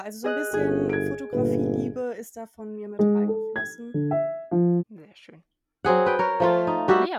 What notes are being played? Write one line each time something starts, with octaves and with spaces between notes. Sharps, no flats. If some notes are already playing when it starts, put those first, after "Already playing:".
G#4 D#5 F#6
G1 G#4
G#6 D7
G1 A#2 B4
G#3
A4
G#6
D3
E5
F3
F#3 C4 G#4 F#5
B4 G5
A#4 C#5
F3 A3 F4
D#4
G3 F#4 G4 E5